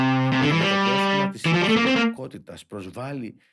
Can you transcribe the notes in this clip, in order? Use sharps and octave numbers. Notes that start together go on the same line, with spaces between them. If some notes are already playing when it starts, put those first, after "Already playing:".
Already playing: C3
C3
D3
E3
G3
E3
F3
G3
A3
A#3
C4
A#3